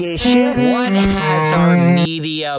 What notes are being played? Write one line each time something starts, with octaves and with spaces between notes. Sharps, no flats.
B3
B3
G3
D#3
F3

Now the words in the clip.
as shit. What has our media